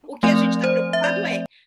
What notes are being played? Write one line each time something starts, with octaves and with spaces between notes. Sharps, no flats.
F3 A3 C4 D5
C5
E5
D5